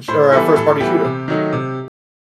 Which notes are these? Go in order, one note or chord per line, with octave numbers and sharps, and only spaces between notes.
A2 C5
E3 G3 B3 E4 A4
A2 A4
E3 G3 B3 E4 G4
C3
D#3 F#3 A3 D#4
C3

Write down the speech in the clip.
sh- or a first party shooter.